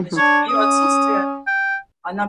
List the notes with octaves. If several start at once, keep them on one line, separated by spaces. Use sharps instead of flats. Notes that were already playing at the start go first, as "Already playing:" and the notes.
D4 C#5
C#4 D#6
G5